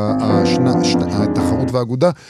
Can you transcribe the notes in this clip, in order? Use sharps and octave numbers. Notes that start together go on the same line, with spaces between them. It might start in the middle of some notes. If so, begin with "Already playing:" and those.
G#1
G2 F3 B3
G#1
G2 F3 B3
F2
D#3 G#3 D4
F2